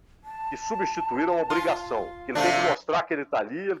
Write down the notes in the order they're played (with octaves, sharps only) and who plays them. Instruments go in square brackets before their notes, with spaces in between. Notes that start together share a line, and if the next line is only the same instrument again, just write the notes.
[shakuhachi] A5
[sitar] F4
[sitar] C3 A3 D4 [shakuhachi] F5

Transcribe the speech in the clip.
que substituir é uma obrigação, que ele tem de mostrar que ele está ali, ele